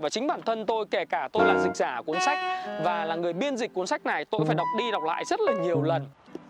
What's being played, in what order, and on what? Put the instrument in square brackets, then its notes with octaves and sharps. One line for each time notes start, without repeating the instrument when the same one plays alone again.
[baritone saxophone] F#2 [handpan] F#3 D#4 F5
[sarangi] F#4
G#3
[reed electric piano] D#3
B5
C#5
C#3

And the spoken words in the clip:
Và chính bản thân tôi, kể cả tôi là dịch giả cuốn sách và là người biên dịch cuốn sách này, tôi phải đọc đi, đọc lại rất là nhiều lần